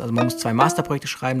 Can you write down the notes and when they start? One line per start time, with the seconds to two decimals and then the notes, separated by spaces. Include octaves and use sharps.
0.18 E4 D#5
0.61 F4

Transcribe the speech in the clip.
Also man muss zwei Masterprojekte schreiben.